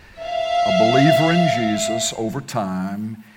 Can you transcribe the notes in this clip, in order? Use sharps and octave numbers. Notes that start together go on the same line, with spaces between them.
E5 F5